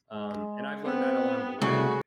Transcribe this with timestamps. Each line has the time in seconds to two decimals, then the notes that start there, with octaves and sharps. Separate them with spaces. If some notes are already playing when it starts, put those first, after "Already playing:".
0.13 G#3
0.85 B3 C4
1.62 C2 C#3 A3 F#4